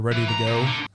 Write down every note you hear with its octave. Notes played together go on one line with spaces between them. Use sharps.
E3
A#5
A#2
D3